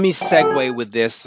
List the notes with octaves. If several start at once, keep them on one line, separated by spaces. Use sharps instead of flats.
G5
F#5
A4
G#4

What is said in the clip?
me segue with this.